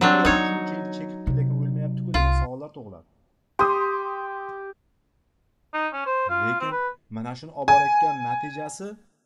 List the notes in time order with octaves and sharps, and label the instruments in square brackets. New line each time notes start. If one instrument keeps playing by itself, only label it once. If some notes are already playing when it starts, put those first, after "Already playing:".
[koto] F#3 C4 D4
[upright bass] D#3 B3 [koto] D#4 C#5
[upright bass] C3 F#3
[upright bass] C2 [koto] F4
[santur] G4 [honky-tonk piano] C6 D#6
[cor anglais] D#4
C#4
C5
F4
C4
B4
[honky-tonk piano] G#5